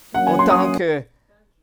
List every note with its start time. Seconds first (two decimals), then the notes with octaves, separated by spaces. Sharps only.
0.14 F#3 A#3 C#4 F#5
0.27 G#5
0.39 C6
0.50 D#6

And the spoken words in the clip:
autant que